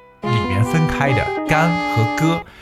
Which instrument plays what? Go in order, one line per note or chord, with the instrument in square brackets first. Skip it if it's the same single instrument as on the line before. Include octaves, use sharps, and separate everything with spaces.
[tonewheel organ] G#3 [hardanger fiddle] F4
[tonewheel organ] B3
[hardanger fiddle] G4
[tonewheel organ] D4 [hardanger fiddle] G#4
[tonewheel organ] G4
D#4
[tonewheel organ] D4 [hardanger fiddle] G#4